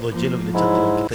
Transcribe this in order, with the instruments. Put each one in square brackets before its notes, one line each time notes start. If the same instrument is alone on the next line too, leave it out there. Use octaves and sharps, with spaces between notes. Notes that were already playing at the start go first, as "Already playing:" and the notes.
[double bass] F3 A#3
[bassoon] G#2 [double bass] F#3 E4